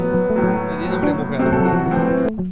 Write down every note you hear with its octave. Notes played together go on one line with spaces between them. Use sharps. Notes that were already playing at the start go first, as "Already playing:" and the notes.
Already playing: A2 F#3 B3
A2 F#3
A2 F#3
C3 F#3 C4
A4
F#4
A2 E3 C4